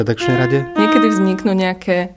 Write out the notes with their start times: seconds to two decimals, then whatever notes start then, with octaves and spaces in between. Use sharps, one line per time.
0.20 F4
0.77 D#4